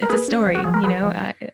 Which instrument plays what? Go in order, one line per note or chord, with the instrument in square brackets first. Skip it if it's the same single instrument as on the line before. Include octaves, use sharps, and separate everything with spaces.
[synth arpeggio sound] A#4
A#3 G#4 B4
C#4
F3
F#4
F3 G#4
A#4
F3 G#4 B4
F3